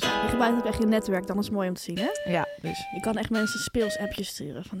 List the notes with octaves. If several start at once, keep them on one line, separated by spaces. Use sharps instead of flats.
G3 G#3 B3 E4 G#4
D5
G5
F6
D#5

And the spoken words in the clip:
Ja, je gebruikt ook echt je netwerk. Dan is het mooi om te zien, hè? Ja, dus Je kan echt mensen speels appjes sturen van...